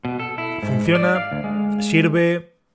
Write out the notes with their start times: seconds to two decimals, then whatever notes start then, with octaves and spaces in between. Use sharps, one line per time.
0.05 B2
0.20 A4
0.38 E4
0.63 G#2
0.95 D5
1.15 F5
1.32 D2
1.44 G#3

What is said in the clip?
Funciona. Sirve.